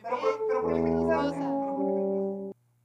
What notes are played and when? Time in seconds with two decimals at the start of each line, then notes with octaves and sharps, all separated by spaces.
0.24 A4
0.63 E2
1.20 C#4
1.78 G3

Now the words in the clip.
Pero, pero ¿por qué te cosas. ¿Pero por qué te?